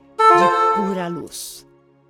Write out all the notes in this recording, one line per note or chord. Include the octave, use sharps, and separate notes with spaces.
A4
F4
C5
A4